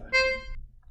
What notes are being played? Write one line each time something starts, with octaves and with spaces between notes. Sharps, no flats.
C5